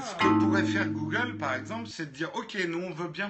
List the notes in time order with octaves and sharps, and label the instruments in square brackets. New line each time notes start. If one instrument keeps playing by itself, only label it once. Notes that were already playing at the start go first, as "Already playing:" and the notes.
[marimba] G#2 A3 C4 D#4 E4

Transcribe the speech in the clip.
ce que pourrait faire Google, par exemple, c'est de dire, OK, nous, on veut bien